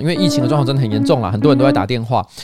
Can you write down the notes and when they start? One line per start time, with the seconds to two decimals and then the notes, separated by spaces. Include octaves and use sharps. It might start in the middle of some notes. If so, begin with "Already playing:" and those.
0.16 D4
0.29 D4
0.41 E4
0.92 C#4
1.42 C#4
1.59 D4